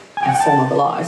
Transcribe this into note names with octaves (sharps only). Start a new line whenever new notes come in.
G#5
G5
F#5
G5
A5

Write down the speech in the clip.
a form of a life.